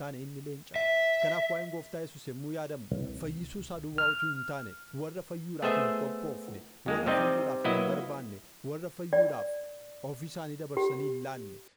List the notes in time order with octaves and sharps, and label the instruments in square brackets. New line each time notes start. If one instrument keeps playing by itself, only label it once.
[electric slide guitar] E5
[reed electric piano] C2
F6
[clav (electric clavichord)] A3 B3 G#4 C5 D#5 E5
F2 G#3 A#3
C3 G3 C4 D#4 D#5
F#3 A#3 B3 E4 D#5
[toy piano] D5
G4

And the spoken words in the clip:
taane inni leencadha. Kanaaf waa'een gooftaa yesus yommuu yaadamu fayyisuu isaa duwwaa utuu hin taane warra fayyuudhaaf hin qophoofne warra fayyuudhaaf hin barbaanne warra fayyuudhaaf. Ofii isaanii dabarsanii hin laanne